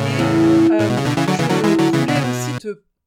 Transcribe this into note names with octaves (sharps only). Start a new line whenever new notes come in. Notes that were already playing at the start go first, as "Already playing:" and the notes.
Already playing: A2 C#3
E2
A2
B2
C#3
B2 D3
C#3 E3
D3 F#3
C#3 E3
E2 D3 F#3
E3 G#3
D3 F#3
C#3 E3
B2 D3
C#3
B2